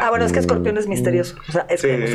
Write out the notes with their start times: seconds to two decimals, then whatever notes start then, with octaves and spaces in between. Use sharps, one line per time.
0.15 F2
0.93 B2